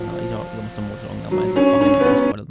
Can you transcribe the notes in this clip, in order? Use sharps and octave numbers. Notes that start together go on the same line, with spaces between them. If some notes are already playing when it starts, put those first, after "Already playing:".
Already playing: F3
F#3
C#4
C#4
B3
C#4